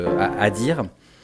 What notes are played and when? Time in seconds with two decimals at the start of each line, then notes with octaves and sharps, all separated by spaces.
0.06 D3 F3 C#4 F4 C5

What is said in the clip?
à, dire.